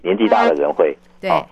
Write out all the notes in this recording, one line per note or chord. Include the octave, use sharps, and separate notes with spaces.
A#3